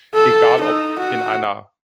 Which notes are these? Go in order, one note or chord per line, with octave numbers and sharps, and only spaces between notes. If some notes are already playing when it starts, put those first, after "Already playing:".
A4
D#4
F#4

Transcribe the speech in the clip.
egal ob in einer